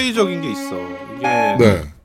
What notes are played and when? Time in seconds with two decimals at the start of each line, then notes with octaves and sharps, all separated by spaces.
0.15 C#4
1.24 A2 D4 F5 G#5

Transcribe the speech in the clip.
회의적인 게 있어. 이게 네.